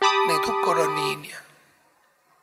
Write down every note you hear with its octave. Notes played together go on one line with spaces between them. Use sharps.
G4 A5 B5 D6 D#6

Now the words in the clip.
ในทุกกรณีเนี่ย